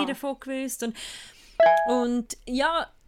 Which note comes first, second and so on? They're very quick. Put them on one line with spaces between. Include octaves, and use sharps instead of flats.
E5 G#6 G#5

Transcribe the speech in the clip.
sie davon gewusst. Und, und ja,